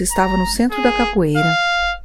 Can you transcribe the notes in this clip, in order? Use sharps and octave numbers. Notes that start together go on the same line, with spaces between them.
A#5
G#4
F5